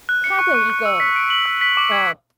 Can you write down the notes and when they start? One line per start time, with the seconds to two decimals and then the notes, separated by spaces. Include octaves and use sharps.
0.09 F#6
0.24 C#7
0.39 C#6
0.54 C#6
0.70 F#6
0.85 E6
1.00 B6
1.16 D7
1.30 F#7
1.46 E6
1.61 B6
1.77 D6
1.92 G#6